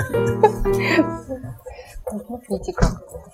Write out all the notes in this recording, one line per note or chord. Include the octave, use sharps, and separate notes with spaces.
A#2 G3 A#4
A#2 G3 G4
E4